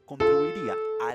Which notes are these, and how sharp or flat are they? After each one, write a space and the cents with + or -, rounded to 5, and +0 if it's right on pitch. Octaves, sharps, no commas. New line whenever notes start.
F4 +0 A4 -15